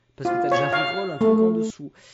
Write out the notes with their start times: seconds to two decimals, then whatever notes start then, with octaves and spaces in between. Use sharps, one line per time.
0.25 F4
0.52 C#5
0.73 F5
1.21 A3